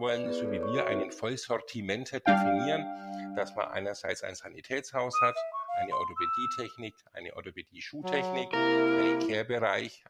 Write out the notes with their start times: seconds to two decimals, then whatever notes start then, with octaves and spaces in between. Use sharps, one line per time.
0.08 B4 D5
0.26 B3 E4 F4 G#4 B4
0.45 A4 C#5 D5
0.61 C#5 C#6
0.75 F#4 C5 C#5 E5
0.89 C4 D#4 E4 G#4 A#4 B4
2.26 G3 D4 F5 G5
5.13 D#6
5.36 E5
5.53 C#6
5.68 F5
5.92 C6
6.16 E6
8.03 F#3
8.53 C3 A#3 E4 A#4